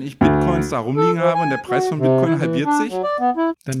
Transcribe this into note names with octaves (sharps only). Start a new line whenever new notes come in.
D2
A4
F3
G#5
F#4
C3
E4
E3
D4
F#3
D5
B3
E4